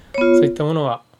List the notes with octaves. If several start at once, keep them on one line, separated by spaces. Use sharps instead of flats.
B3 F4 C#5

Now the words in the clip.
そういったものは